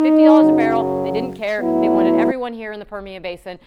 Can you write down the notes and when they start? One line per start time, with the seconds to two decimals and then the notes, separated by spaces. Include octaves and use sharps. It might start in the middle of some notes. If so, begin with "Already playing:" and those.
Already playing: D#4
0.41 F#2 C#3 F#3
1.59 A2 F#3 B3 E4